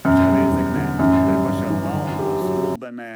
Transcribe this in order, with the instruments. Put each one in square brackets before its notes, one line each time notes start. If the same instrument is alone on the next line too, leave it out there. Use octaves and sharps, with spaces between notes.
[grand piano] E1 [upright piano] F#2
[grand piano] G3
E2
D3
[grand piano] A1 [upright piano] F#2
[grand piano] G3
G2
E3
D3
G4
F#3